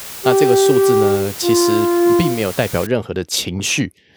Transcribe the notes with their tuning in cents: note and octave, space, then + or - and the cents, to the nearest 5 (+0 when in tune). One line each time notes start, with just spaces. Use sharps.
G4 -10
F4 -10